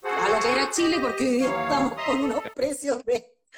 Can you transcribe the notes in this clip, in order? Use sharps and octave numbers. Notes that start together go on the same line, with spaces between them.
F#4 G#4 A4 C5 F#5
G4 D#5
D#2 E3 F#3 C#5 F5
D#5 E5 A#5 C6 D#6
A4